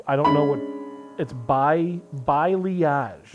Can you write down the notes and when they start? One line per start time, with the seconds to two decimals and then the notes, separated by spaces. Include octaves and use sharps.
0.25 G#3 C#4 D4 B5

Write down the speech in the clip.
I don't know what. It's by balayage.